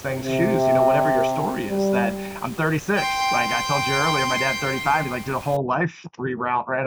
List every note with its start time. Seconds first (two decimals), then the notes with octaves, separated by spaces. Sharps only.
0.20 C3
1.68 G3
2.96 G5 C6